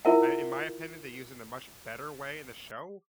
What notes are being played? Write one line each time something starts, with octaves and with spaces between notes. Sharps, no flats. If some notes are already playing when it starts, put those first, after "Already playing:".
E4 F4 A#4 E5 F#5